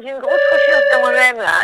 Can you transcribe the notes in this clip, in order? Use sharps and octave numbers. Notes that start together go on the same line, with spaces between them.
C#5 D5